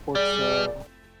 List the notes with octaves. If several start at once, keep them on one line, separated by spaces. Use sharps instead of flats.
G3 G#4 D5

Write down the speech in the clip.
pot să,